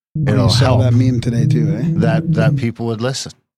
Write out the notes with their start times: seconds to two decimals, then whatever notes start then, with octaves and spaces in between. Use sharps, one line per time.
0.15 D#3
0.23 C#3
0.31 B2
0.39 A#2
0.47 G#2
0.57 G2
0.68 A#2
1.07 B2
1.23 B2
1.38 D#3
1.68 E3
1.87 E3
1.98 D#3
2.13 E3
2.29 D#3
2.44 C#3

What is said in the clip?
Oh, you it'll saw help. that meme today too, eh? that that people would listen.